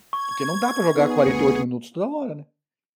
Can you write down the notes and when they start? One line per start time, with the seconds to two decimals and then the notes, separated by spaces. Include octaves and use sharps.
0.13 C#6 G#6
0.95 B3 D#4 G#4
1.26 D2 C#7